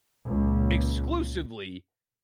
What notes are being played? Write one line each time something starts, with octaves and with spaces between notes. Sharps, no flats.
C#2 A#2